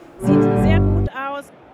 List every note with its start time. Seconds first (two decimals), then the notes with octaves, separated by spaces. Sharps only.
0.24 A#2 D3 G3
0.62 G1